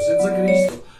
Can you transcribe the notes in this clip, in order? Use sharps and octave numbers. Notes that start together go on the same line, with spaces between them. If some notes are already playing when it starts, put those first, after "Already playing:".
Already playing: D5
F#3 B3 E4
C#5